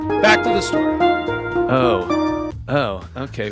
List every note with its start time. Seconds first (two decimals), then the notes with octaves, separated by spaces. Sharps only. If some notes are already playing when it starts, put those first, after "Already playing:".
Already playing: D#4
0.10 G#4 G#5
0.19 A#4
0.27 F4 F5
0.46 F4 A#4 F5
0.73 D#4 D#5
1.00 F4 F5
1.28 A#4
1.56 F4
1.83 F4
2.10 D#4 D5 D6